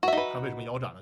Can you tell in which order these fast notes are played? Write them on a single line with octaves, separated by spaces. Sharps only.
F#4 E5 D#4 B4